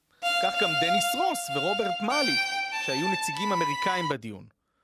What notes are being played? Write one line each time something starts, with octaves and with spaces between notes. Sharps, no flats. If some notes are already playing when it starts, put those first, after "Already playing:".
F5
F5
F5
G5
A5
B5